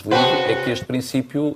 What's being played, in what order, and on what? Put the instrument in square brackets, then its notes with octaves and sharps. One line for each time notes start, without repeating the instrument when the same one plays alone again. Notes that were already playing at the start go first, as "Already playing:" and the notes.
[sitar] C3 F#4 B4 [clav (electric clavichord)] C5 F#5 G5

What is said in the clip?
lido, é que este princípio